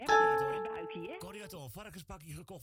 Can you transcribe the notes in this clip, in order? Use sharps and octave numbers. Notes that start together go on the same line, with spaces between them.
A4 G#5